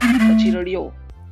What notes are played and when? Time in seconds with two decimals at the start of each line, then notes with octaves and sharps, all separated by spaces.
0.02 B3
0.07 A#3
0.13 C4
0.19 A3